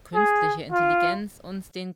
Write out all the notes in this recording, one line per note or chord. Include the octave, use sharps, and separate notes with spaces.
G#4
F4